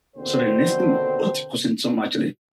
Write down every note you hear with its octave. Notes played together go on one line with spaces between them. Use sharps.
D#2 B2 D3 C4 A4 C5